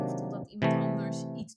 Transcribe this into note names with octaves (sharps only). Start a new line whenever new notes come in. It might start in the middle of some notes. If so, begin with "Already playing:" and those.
Already playing: C3 D#3 F#3 A#3 D4
C3 E3 A3